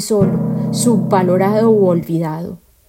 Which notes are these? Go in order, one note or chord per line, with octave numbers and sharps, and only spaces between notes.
C3 E3 G#3 A#3